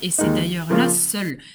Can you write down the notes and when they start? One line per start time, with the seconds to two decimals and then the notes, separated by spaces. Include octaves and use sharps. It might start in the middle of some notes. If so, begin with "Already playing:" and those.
0.18 D#2 D#3 G#3 D#4
0.70 C#3 F3 A#3 C#4 F4